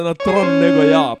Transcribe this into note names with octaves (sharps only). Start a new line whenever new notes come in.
C#5
G#4
C5
C#4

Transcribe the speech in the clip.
na tron nego ja.